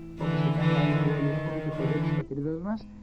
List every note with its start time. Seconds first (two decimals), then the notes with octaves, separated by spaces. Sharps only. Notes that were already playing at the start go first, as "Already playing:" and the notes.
0.19 D3 E3
0.58 D3 E3
0.96 D#3
1.74 D3 E3